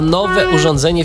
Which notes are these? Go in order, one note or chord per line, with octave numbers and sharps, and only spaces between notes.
F#4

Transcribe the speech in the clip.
nowe urządzenie